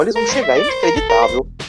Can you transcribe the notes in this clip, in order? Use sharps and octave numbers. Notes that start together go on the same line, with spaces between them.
A#4
C5
E5
D5
C5
A#4
A4
A#4
C5